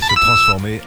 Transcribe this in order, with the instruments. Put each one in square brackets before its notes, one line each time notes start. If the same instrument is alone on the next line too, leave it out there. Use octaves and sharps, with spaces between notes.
[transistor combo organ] A5
B5
E6